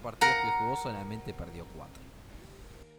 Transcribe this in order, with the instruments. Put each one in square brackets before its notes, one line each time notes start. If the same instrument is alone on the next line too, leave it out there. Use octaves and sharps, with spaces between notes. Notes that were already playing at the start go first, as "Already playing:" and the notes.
[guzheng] A#4 F#5 A#5